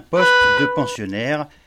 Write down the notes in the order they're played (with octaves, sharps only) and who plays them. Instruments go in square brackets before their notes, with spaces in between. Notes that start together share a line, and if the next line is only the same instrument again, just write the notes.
[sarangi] B4